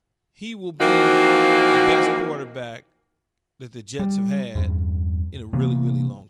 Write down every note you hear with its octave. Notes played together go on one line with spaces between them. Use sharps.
E3 F3 A#3 C4 D#4 F#4
G3
E2 G2
C3 E3 A#3 B3